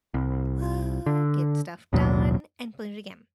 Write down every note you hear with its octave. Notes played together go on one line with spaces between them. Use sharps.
C2
D3
A1 D#2 B2 F#3